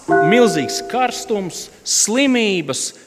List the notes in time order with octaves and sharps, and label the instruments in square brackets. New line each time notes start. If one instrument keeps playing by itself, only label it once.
[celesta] E4 G4 F5 F#6